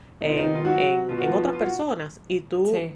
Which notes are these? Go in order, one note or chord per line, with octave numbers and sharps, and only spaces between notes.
B2 D#4
F4
D#3 D#4
F4
F#3 F#4
B2 F4
F#4
F3 F4
F4
F#4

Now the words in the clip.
en, en, en otras personas y tú